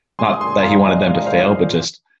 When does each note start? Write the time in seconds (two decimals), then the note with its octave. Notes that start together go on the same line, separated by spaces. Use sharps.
0.19 G#3 G#5 C6
0.34 D#6
0.41 A#2 G#5 C6
0.63 F3 F5 A#5
0.77 F5
0.85 A#2 D#5 G#5
1.07 G#3 F5
1.16 D#5
1.27 A#2 C5 F5
1.50 F3